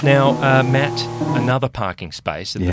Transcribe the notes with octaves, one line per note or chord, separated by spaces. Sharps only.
D#3
B2
A#2
A#2
D#3
C#3
B2